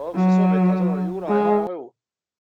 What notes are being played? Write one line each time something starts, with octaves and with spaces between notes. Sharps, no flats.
F#3
G#3